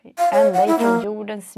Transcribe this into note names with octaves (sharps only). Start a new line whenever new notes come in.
F5
C#5
F#5
E4
A#3